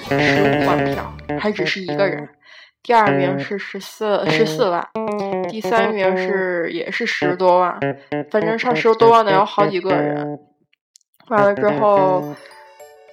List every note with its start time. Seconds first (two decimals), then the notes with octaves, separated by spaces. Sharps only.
0.11 C#3
0.19 D3
0.27 C#3
0.36 D3
0.45 C#3
0.53 D3
0.61 C#3
0.70 D3
0.79 C#3
1.29 D3
1.59 D#3
1.88 D3
3.07 C#3
4.26 D#3
4.95 A3
5.08 G#3
5.20 G3
5.32 F#3
5.44 F3
5.64 F#3
5.77 G3
5.84 G#3
6.04 F#3
7.22 D3
7.82 C#3
8.12 D3
8.42 E3
8.71 D#3
9.01 C#3
9.29 D#3
9.60 D#3
9.90 D3
11.38 C#3
11.57 C3
11.69 D3
11.77 C#3
11.97 D3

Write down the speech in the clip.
十五万票，还只是一个人。第二名是十四十四万，第三名是也是十多万，反正上十多万的有好几个人。完了之后，